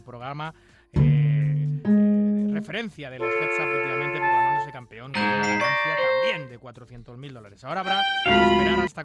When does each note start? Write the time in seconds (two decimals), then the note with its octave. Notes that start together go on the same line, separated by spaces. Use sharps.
0.96 D3 B3
1.85 G#3
3.18 F4 A4 C#5
4.21 A5
5.15 G#2 G#3 A#5 G6 E7
5.43 B6 C7 E7
5.61 D5 C#6 A#6
5.98 C5
7.84 G5
8.26 D1 G#2 A3 F4 F5 B5